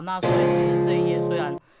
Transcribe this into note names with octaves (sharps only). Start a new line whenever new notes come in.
C#3 F3 G#3